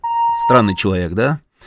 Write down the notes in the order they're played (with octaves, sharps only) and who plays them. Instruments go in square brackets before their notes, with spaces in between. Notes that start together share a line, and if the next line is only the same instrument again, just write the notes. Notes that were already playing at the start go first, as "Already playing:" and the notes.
[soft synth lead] A#5